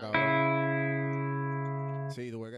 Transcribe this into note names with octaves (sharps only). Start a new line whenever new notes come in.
C#3 E4